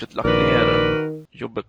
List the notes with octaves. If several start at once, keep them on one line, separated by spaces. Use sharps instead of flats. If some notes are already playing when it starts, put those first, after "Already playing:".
A#1 D#3 F#4 A#4 B4 D5